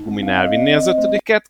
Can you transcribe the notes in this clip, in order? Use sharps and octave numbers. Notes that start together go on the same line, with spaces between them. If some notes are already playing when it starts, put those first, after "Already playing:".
Already playing: D#4
C4
C4 F5
C4 D#5
C4 D5
C4 D#5
C4 D#5
A3 C5